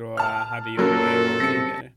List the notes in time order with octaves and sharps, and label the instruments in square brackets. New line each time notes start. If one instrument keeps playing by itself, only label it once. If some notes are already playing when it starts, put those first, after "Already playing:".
[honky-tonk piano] A5 F6
[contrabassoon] F#2 [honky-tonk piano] A#2 F#3 A#4 [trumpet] A4
[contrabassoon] C3 [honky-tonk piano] A#6 C#7